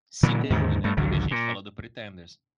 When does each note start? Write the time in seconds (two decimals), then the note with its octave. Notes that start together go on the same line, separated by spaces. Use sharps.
0.23 A#2 D3 E3 F#3
0.50 D#2 G#2 D3 D#3
0.84 G2 A3
0.97 G#1 C#2 D3 F#3
1.31 A#2